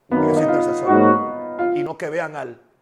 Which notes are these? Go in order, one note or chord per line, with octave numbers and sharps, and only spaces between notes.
F#2 D#3 A#3 B3
D#4
F4
G#2 F#3 A#3 D#4 F#4
F4